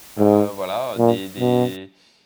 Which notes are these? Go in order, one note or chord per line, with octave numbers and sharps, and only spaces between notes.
G#2
A#2
B2